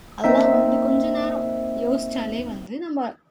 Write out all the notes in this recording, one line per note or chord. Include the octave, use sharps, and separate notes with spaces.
A#3 C4 D#4 E5